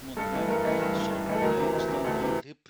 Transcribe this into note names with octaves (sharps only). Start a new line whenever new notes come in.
G2 A4
E3 A3
G2 A#4
E3 A3
G2
E3 A3
G2
E3 A3
A4
D2 A#4
C3 E3
D2
C3 E3
D2 A4
C3 E3